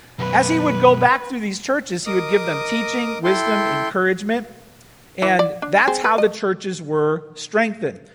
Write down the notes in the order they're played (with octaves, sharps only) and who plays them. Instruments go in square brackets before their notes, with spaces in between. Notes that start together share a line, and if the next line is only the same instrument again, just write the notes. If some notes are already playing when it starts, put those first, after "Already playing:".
[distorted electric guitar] B1 F#2 [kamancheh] B4
[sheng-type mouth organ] A#4 D#5 D6 D#6
E4 A4 G5 C6
[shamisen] E3
D5
D4
C4 G#4
B4
D#5